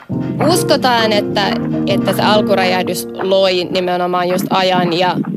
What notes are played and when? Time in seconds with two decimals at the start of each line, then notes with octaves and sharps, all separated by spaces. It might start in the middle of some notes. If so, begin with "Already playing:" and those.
0.09 F2 C3 D#3
0.38 C2 C3 D#3
0.54 F4 A#4
0.69 C2 A#2
0.98 C2 A#2 F4 A#4
1.14 C4 F4
1.28 D#2 D#3
1.43 A#3
1.58 D#2 D#3 C4
1.73 A#3 D#4
1.89 C2 C3 D#3 A#3 D#4
2.19 C2 A#2 A#3
2.34 A#3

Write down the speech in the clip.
uskotaan, että, että se alkuräjähdys loi nimenomaan just ajan ja,